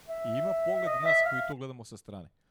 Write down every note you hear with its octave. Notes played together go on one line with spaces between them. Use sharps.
E5
E5
D#5
E5
F5